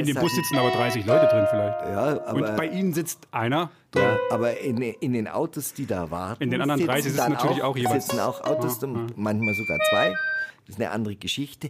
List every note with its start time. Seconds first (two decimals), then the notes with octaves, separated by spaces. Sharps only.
0.24 B5 A#6 E7
0.54 F#4 E5
1.08 D#4 F4
3.96 B4 C5
6.92 A#3
7.21 G#5
7.48 G4
7.86 F#5
8.09 C#5
8.46 D#4
9.42 D7
9.79 D#5
10.14 G6